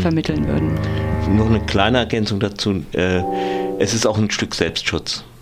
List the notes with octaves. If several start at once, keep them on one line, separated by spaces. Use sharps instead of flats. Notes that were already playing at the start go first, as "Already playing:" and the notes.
D#2 G#2
G2 F#3 G5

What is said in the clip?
vermitteln würden. Noch eine kleine Ergänzung dazu. Äh, es ist auch ein Stück Selbstschutz.